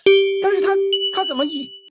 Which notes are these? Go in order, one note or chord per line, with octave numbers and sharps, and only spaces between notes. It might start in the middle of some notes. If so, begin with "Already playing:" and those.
G4
F#7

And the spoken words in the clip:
但是他他怎么一